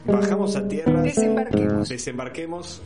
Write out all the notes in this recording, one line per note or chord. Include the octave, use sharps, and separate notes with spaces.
G3 G#3
D#1 D#3 B3
A3 B3
F1 G#2